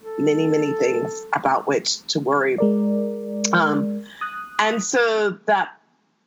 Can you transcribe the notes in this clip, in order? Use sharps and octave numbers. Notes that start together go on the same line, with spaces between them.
A4
G#3 A#4 D5
D#6 F#6